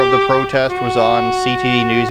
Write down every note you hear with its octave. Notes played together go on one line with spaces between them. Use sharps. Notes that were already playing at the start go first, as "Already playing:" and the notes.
Already playing: G4
F#4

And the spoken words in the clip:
of the protest was on CTV News?